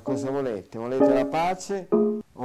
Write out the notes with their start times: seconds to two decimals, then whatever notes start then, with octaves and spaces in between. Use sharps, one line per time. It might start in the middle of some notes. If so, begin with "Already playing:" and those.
0.07 C#4 G#4 D5
1.00 C#4 G#4 D5 G#5
1.92 A3 F4 G#4